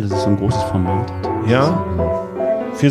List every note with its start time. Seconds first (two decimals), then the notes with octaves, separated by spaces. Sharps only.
0.10 G2 F#4 C5 E5 A5
0.48 E2 F#4 C5 E5 A5
0.85 F#2 F#4 B4 F#5 A5
1.23 A2 F#4 B4 F#5 A5
1.35 B2
1.48 F#3
1.60 G3 B4 E5 B5
1.73 F#3
1.86 F#3
1.98 F#3 B4 E5 B5
2.36 C4 F#4 B4 E5
2.48 A3
2.60 B3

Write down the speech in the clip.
dass es so ein großes Format hat. Ja. Für